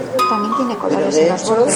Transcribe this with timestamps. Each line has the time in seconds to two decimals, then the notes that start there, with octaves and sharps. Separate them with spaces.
0.19 F#4 D#6
0.52 C#6 D6